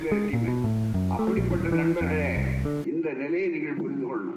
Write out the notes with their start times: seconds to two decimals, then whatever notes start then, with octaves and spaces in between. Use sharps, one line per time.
0.12 G#3
0.33 A#2
0.48 B2
0.64 A2
0.94 F#2
1.19 A3
1.37 A#1
1.58 D#1
1.72 E3
2.01 F2
2.36 C2
2.65 D3